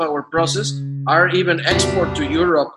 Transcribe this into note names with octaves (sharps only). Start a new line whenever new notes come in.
C#3
C2 F2 B2 G3